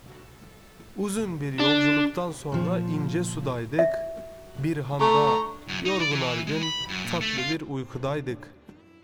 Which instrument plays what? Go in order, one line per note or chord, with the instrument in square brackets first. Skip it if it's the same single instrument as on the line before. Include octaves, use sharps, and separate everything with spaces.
[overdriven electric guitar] D4
[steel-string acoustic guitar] A#2 F3
[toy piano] E5
[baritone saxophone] A3 [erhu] A#5 [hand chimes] C#6
[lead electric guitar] F#2
D#4
D5
E3
G#3
B5
F#2
A#2
A3
F4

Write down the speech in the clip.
Uzun bir yolculuktan sonra ince sudaydık. Bir handa yorgun argın tatlı bir uykudaydık.''